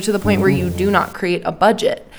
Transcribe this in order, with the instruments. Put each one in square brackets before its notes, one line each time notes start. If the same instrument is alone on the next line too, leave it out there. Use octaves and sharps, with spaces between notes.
[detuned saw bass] G2
G2
C#3
F2
F2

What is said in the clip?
to the point where you do not create a budget.